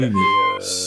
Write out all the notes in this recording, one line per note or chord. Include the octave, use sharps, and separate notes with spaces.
C6